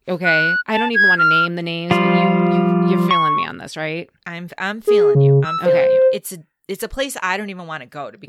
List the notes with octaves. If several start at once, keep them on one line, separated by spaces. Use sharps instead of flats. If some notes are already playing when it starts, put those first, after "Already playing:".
F#6
A5
G#6
F6
F3 G3 F4
C#6
G#4
C#3
E6
C5